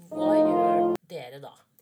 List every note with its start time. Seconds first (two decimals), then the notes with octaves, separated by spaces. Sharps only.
0.12 A2 F3 D#4
0.45 F4